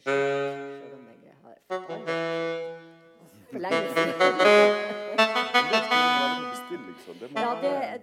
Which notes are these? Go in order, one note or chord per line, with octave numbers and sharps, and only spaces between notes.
C#3
F#3
E3
E3
E3
E3
F#3
F#3
G#3
A3
B3
B3
A3
B3
A3
F#3